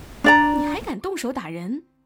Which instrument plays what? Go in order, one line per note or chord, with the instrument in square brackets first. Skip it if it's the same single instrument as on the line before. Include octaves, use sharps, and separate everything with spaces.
[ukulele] D4 D5 A#5